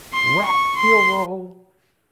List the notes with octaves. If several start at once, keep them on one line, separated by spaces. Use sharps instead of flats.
C6
C#6
C6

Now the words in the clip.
rap hero